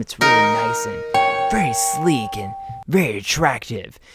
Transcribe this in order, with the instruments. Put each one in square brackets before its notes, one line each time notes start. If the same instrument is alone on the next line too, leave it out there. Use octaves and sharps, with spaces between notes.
[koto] D#4 A#4
[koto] C#5 [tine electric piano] G5